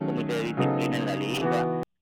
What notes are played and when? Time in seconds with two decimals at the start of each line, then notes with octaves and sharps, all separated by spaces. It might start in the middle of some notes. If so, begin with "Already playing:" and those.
Already playing: D#3 F#3 A3 C#4 G#4
0.57 C#3 F#3 B3 D#4 A4
1.42 E3 B3 F#4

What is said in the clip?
comité de disciplina en la liga,